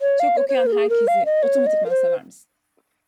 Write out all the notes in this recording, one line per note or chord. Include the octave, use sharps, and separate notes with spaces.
C#5
F5
C#5
C#5
C5
A#4
G#4
A#4
F5
D#5
C#5
D#5
A#4
C5